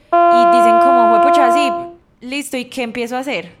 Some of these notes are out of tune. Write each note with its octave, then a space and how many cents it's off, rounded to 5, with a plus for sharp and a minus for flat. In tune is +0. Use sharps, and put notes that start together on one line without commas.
F4 -30